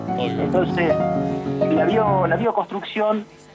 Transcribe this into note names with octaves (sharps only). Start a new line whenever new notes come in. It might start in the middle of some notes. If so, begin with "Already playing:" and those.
Already playing: A1
F#3 F#5
C#3
D#2
D#2
F#3
F#3 D#5
F#3 F5
C#3
F#3
C#3
F#3 D#5
C#3 F5
C#2 F#5
C#2